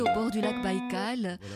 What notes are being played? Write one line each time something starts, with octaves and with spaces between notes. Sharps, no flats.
F5
B3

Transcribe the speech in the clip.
au euh, bord du lac Baïkal,